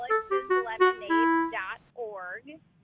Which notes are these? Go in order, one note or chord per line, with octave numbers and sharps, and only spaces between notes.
A4
G4
F#4
F#4
E4